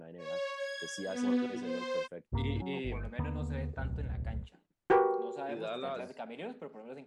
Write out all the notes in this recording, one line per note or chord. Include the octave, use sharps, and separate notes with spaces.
C#5
G#6
B3
C5
A#1 G2 C3 A#3
F#3 C#4
G1
D#2 D3 A#3 B3
D1 B1
F#4 G4 A#4 B4